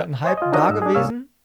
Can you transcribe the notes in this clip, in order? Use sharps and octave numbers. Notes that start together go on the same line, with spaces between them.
C5 C#5 D#5 G#5
F4 D#5
D4 D#4 F#4 A#4 C#5 D#5
G#2 E6
D4 G#4
C2 A#3 C#5 F5 E6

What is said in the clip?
halt ein Hype da gewesen.